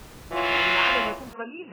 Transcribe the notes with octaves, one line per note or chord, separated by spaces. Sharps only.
E3 F#3 F4